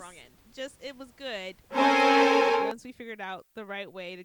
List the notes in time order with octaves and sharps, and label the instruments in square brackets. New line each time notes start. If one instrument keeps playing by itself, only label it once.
[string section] C4 C#4 A4 A#4 C5 G#5